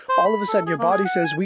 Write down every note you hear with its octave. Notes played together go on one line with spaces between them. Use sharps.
C5
B5
A4
G#4
A#3
G#4
F#5
G#5